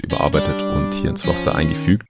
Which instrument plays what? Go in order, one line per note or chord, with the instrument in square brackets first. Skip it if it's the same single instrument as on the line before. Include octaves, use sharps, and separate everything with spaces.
[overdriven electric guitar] C#4
[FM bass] G3 [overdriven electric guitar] D4
[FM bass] F3 [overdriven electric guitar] C#4
[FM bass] E3
D#3